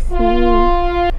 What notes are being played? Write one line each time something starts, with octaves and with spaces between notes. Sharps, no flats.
F4